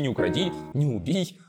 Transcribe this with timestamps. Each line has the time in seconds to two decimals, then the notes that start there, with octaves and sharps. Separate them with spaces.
0.18 F#3 D#4
0.40 D#2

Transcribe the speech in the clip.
не укради, не убей».